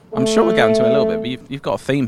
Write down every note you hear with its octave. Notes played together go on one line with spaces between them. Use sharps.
A3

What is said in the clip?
I'm sure we'll get into it a little bit, but you've, you've got a theme